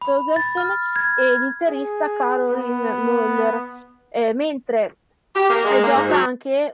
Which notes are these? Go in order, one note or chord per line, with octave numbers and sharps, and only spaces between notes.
B5
A6
F6
G#6
G#4
B3
G4
A#3
G#3
A#3
G#2
F#3